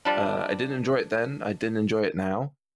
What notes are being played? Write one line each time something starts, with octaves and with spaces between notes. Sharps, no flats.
F3 G3 D4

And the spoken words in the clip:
Uh, I didn't enjoy it then. I didn't enjoy it now,